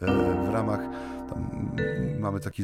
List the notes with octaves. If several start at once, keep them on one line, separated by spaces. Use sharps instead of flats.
C2 D4 F4 A#4
D3 A4 B4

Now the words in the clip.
w ramach, tam mamy taki